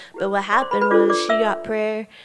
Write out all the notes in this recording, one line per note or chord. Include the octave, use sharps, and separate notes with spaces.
E4 G4 B4
D5 D6
C5 C6
B4 B5
B4 B5
D4 F4 A4 C5 D5 D6
D5 D6
E5 E6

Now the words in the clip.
But what happened was she got prayer